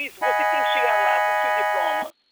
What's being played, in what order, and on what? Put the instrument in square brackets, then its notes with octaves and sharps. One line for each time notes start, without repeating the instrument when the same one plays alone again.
[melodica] D#5 F#5 G#5 B5